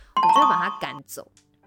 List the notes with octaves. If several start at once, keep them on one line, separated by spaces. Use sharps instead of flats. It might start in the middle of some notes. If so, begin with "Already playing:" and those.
C6
A5
A#5
C#6
D#6